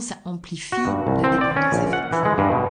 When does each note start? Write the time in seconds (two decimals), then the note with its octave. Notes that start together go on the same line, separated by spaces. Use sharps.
0.72 F#4
0.87 G2
1.07 C2
1.24 C4
1.41 D5
1.56 C#4
1.72 A#1
1.93 F#5
2.13 E3
2.25 G#3
2.38 G2
2.52 B2